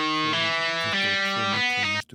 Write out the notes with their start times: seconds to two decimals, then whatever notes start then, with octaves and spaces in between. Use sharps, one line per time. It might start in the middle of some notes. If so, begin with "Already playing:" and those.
Already playing: D#3
0.33 E3
0.93 G3
1.52 B3
1.83 D#4